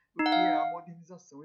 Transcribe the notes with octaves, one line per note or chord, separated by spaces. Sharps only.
D#4
F#5
F5